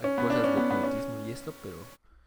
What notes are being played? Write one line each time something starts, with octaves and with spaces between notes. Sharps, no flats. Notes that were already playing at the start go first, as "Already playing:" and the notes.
C#4
B3
D4
C#4
B3
B3
C#4